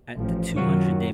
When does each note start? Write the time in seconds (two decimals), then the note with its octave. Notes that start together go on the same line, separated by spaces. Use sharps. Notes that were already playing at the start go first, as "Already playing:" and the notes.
0.14 A1 F3
0.56 F#2 D#3 F#3 F4 C#5